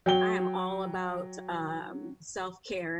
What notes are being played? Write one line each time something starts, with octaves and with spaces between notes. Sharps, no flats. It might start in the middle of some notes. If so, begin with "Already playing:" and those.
F#3 G5 G7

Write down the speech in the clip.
I am all about um, self care.